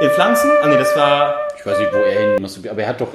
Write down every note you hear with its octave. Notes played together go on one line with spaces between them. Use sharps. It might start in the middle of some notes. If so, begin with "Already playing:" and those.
Already playing: D5
D5
C5
C5